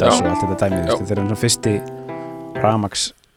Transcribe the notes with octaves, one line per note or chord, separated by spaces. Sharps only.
B3
C4
E3 D4
C3 E4
B3
C3
E3
C3